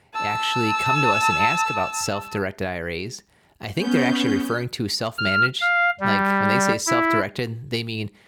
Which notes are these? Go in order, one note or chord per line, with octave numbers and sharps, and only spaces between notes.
A5 E6
B3 C#4 G6
F6
F5
G3
E4